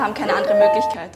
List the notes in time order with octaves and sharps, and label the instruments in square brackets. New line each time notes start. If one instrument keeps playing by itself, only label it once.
[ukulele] G#4 A4 C5 C#5
D#5
D#5 A5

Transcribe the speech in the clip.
haben keine andere Möglichkeit.